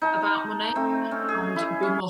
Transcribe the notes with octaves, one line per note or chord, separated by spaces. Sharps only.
D#4 A5
A3 C4
C#4
G#4
E4
C#4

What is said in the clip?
about money and be more